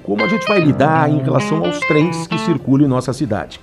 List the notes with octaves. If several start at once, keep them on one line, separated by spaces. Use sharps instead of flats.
C5
D#5
C2
C3
G#3
D4
C5
E3
A3